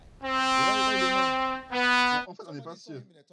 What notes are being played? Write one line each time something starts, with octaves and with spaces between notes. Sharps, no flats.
C4
B3